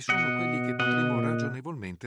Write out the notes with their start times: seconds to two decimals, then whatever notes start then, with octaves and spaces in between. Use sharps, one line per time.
0.09 B2 D#5 F#5
0.79 B2 D#5 F#5
1.14 A#2